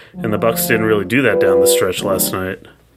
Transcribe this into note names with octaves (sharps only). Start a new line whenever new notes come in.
D2 F3
G3 F4 B4
D#3 F#3 G3 A3 C4